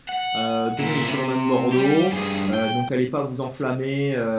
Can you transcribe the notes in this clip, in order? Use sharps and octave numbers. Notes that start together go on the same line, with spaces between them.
F#5
A#2 E4
C3
G3 G4
G2 G#4
G5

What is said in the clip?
1, dont les Girondins de Bordeaux. donc, allez pas vous enflammer,